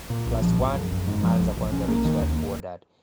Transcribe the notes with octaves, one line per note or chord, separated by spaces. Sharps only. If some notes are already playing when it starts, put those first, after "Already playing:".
A#2
B1
F3
G#1
F#2
F#1
G#2
F3
B1
B1
C#4
A#3
D#3
D#2